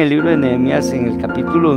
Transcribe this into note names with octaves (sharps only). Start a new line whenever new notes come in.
F2 F3 A#3 F6
F2 F3 A#3
F2 F3 A#3 F6
D6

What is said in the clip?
el libro de Nehemías en el capítulo